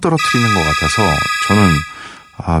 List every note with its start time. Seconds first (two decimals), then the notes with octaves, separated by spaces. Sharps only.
0.17 D#6 G#6 B6 D7 E7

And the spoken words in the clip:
떨어뜨리는 것 같아서 저는 아